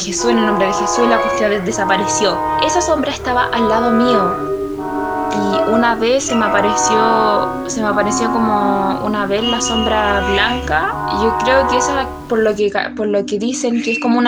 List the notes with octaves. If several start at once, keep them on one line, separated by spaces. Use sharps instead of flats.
G#3 B3 E4 B4
C#5
G#3 B3 D#4
D#5
B3 E4
D#5
A3 D#4 F#4
E5
B3 D#4 F#4 E5
C#5
G#3 C#4 F#4
B3 F#4
B4
G#3 D#4 F#4
B4